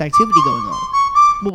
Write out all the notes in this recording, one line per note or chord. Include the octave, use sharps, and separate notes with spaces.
D6
D6
C6
C#6
C6
C#6
D6